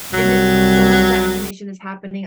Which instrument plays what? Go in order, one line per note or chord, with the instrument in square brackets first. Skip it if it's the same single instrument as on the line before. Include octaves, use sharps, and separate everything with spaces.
[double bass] C2 [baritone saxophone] F#3